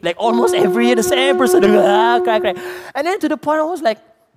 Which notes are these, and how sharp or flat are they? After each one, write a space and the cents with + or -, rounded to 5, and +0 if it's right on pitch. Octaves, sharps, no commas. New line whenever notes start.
F#4 -40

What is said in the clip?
Like almost every year, the same person, ah, cry, cry. And then to the point, I was like,